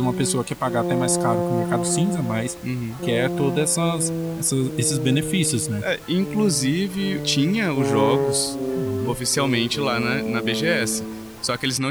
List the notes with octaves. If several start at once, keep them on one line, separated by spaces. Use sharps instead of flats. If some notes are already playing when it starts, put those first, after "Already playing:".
Already playing: F#3
F3
F3
E3
D#3
D3
D3
C#3
C3
B2
A2